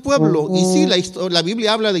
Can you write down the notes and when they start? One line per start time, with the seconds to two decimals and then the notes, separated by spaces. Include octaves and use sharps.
0.17 D#3
0.49 F#3